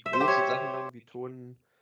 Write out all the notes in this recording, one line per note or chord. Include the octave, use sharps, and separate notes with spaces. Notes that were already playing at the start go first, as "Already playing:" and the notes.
E5
C5
G4
C#5